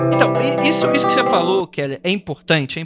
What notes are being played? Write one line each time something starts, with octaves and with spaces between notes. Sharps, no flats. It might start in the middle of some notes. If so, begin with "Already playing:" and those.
Already playing: C3 E3
G3
E3
G3
B2
G4
C4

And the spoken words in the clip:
Então, isso, isso que você falou, Kelly, é importante, hein?